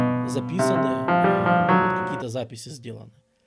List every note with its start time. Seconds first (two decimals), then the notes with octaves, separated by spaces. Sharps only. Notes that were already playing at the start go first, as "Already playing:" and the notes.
Already playing: B2
0.59 C3
0.75 C3
1.08 F3
1.24 G3
1.46 F3
1.69 F#3